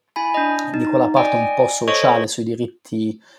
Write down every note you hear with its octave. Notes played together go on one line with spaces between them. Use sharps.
E4 G#5 B5
D4 D#5
D#4
D5 D#5 G5 G#5
A4 C5 C#5 D#5 C#6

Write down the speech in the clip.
di quella parte un po' sociale sui diritti